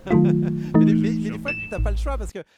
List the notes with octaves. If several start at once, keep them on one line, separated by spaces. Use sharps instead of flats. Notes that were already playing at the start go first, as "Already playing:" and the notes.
D#3 F#3 A3 F4
E3 A3 D#4
E7
A1